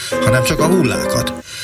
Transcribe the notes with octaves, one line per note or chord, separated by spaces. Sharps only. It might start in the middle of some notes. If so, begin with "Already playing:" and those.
E2 C5
B2 G3
C5
E2 D5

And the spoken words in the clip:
hanem csak a hullákat.